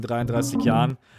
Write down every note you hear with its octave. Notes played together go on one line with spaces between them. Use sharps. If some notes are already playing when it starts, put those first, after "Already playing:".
B2
C#4
A#3
D#3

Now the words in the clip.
33 Jahren.